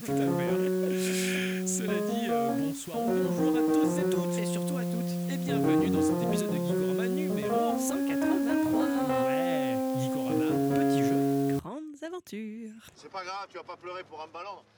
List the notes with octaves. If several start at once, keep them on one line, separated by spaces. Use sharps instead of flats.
C#3
F3
F#3
G#3
A#3
A#3
C#4
A#3
F#3
F3
D#3
D#3
D#3
F3
F#3
F3
C#3
D#3
F#2
D#3
F3
A#3
G#3
F3
F#3
G#3
G#3
A#3
C4
C#4
C#4
D#4
C#4
D#4
D#4
C4
C#4
C4
C4
D#3
C#3
C#3